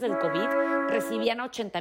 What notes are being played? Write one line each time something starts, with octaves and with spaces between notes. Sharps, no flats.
C#4 E4 C#5